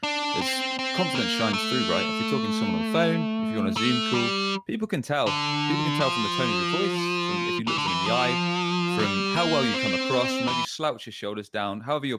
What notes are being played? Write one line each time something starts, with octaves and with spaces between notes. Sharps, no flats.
D4
C4
C4
A#3
A3
A3
G3
D3
F3
E3
D3
E3
F3
G3
A#3
C4
E3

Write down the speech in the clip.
because confidence shines through, right? If you're talking to someone on the phone, if you're on a Zoom call, people can tell people can tell from the tone of your voice, from if you look them in the eye, from how well you come across, from whether you slouch your shoulders down, however your